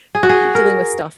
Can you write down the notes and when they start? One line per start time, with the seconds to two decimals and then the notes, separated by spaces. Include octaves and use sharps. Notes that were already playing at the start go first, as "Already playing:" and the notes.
0.15 G#4
0.23 F#4
0.29 G#4
0.55 A#4